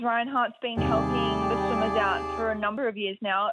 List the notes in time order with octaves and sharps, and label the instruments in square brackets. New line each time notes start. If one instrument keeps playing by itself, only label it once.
[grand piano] D#2 C3 D#3 [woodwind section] G3 [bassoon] G4 [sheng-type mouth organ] G#4 D5 A5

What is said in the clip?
Rinehart's been helping the swimmers out for a number of years now.